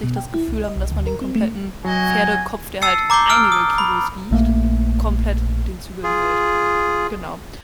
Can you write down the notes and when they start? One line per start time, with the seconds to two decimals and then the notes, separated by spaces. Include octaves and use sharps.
0.03 B2
0.16 G5
0.34 E4
0.48 C2
0.64 D#5
0.76 B1
0.92 D2
1.07 A#4
1.21 C4
1.35 A3
1.84 F#3 F#4 D#5 G#5
2.82 A5 E6 A6 C7 C#7
3.10 A#5 D6 G6 C7 G7
3.29 E6 F6 D7
3.52 D#6
3.78 B5
4.31 A#1 A3 A#3
6.03 F4 G#4